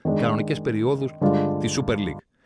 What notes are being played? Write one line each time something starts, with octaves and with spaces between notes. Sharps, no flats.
D#3 G#3 D4
G2 D3 G#3 D4 F4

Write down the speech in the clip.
κανονικές περιόδους της Super League.